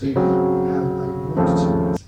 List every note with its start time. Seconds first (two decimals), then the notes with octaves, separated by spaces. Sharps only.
0.16 C#3 F#3 C4
1.37 D#2 C#3 F3 A3 C4